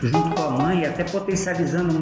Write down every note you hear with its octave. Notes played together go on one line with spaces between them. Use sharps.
G#4
G#4
F#4
F#4